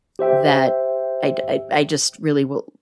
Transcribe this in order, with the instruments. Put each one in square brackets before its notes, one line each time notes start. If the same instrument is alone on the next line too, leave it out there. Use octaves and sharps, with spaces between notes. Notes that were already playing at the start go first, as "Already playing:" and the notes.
[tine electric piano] G4 C5 E5 G5